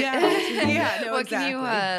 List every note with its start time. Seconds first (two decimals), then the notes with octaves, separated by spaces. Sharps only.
0.22 D#4 E4 G#4 A4 B5 C6
0.63 G#2 A3 D4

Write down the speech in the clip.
Yeah. Yeah, no, what can you exactly.